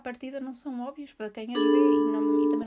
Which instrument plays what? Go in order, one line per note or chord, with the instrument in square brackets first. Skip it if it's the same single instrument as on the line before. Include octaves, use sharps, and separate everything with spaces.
[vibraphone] D4 G#4 A4 B5